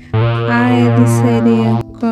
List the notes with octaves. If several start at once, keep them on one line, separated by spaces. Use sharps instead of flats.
A2
A#2